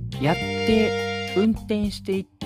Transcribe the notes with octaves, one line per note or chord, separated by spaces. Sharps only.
A#4 F5